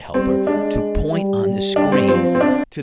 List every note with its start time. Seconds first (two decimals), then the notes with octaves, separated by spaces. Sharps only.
0.14 G3 C4
0.47 G#3 D4
1.12 G3
1.44 G3
1.76 G3 D4
1.92 C4
2.08 F3 C4
2.35 C4
2.41 D4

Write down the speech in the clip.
helper to point on the screen to